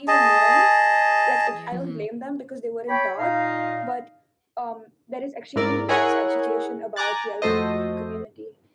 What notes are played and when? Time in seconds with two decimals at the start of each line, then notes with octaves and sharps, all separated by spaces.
0.08 G#4 D#5 A5
2.89 C#5 G5 B5
3.19 A#2 D#4 D#5 F5
5.56 G#2 E4 A#4 D5
5.89 E4 G#4 A#4 C#5 F#5 G#5
6.96 G#5 A#5 D6 F#6 A6
7.42 F2 A3 F#4 A4 C5 D#5